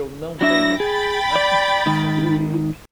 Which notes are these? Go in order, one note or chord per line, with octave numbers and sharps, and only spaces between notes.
F#3 D4 E4 E5 A#6
G#4 G5 B5 A6
D5
G#2 D#3